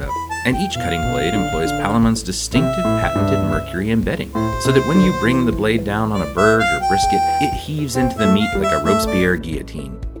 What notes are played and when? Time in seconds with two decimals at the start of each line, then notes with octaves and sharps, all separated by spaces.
0.08 B5
0.31 A5
0.53 G5
0.74 B2 F5
1.05 B2
1.35 D3
1.65 D3
2.55 C3 E5
2.85 A2
3.15 G2
4.35 A2 C5
4.65 C3
4.95 D3
5.25 E3
6.15 D5
6.38 E5
6.60 F5
6.82 G5
7.95 C4 G5
8.18 E5
8.25 A3
8.40 F5
8.55 G3
8.63 E5
8.85 A3 E5
9.07 D5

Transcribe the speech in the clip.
of and each cutting blade employs Palaemon's distinctive patented mercury embedding, so that when you bring the blade down on a bird or brisket, it heaves into the meat like a Robespierre guillotine.